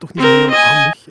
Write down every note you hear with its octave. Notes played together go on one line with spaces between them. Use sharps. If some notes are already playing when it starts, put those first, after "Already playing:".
C4 A#4
D#5 G#5